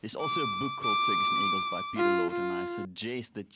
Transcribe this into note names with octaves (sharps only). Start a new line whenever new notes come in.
D6
D6
F4
F4